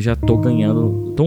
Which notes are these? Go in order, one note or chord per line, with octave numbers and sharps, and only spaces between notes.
C#2
G#2 D#4
D#3
D#3
D#3
G#2 F4